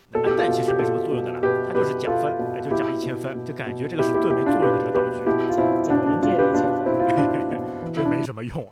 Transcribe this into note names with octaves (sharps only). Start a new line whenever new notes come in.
B2 A4
G4
F4 A4
B2
G4
B2 F4 A4
B2
B2 G4 B4
B2 G4 B4
B2 F4 A4
B2
B2 E4 G4
B2
B2
B2
B2 E4 G4
E4 G4
B2 E4 G4
D4 F4
B2 G4 B4
B2 G4 B4
B2 E4 G4
F4
B2 C4 E4
B2 D4
D4
B2 D4 F4
G4 B4
B2 D4 F4
B2 C4 E4
F4
E4
B2 D4
B2
E3
E4
D4